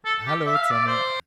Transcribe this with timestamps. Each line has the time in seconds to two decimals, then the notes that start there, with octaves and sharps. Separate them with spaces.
0.05 A4
0.27 G4
0.46 E5
0.55 F5
0.62 E5
0.71 D5
0.87 C5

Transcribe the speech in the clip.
Hallo zusammen.